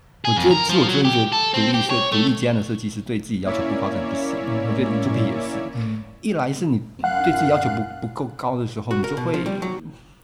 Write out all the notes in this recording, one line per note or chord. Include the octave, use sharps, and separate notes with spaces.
G#4
F2
A#4
F3
F#3
G4
A4
C4
G4
C#5
A3
A#3 C#4 E4 C#5 D5 E5
F#2 F5 F#5 F#6
F#4
A#4
B2
F3
G3
F#3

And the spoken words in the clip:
我觉得，其实我真的觉得，独立设、独立接案的设计师对自己要求不高，真的不行。嗯、我觉得猪皮也是。嗯，一来是你对自己要求不不够高的时候，你就会